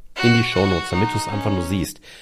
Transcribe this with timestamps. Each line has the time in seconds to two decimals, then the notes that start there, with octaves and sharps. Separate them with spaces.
0.16 F#4
0.54 F#4
0.92 D#4
1.31 C#4